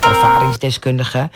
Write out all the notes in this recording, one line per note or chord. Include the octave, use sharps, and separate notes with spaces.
C4 A#4